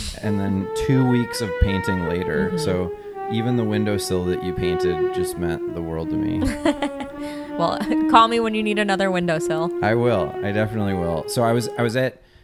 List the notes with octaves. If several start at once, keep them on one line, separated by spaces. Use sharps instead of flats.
A4
A4
A#4
B4
A#4
A4
G#4
G4
F#4
F#4
F#4
F4
E4
D#4
D4
C#4
D4
D4
D#4
E4
F4
F4
F#4
G4
G#4